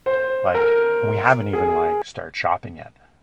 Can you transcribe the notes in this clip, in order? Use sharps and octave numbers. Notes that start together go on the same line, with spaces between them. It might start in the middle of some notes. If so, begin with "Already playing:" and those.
C5
A#4
G#4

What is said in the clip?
Like we haven't even like started shopping yet